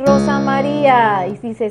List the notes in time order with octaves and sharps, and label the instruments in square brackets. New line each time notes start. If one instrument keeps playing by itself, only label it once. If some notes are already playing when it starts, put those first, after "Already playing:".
[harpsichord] C#2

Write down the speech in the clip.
Rosa María. Y dice